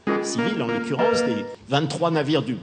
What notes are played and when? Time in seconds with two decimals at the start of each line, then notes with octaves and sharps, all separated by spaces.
0.07 G#3 C#4 F4 G#4 D#5 G#5
0.38 A#3
0.69 A#3
0.99 A#3 B4 D#5 A#5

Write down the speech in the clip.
civils, en l'occurrence, des 23 navires